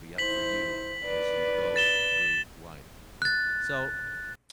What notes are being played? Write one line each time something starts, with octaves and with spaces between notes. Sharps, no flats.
E4 C5 B6 F#7
B4 D5
A6 E7 G7
F#6 A6